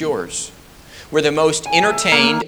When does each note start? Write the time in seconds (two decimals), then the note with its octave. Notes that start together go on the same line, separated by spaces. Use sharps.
1.66 G#5
1.83 A3
2.12 A#3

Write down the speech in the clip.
yours. We're the most entertained,